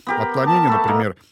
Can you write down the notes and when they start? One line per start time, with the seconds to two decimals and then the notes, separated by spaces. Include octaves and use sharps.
0.07 B3 G4 A#4
0.46 A5
0.67 A3 A4 B4
0.87 A#3 A#4 D#5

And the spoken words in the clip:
отклонения, например,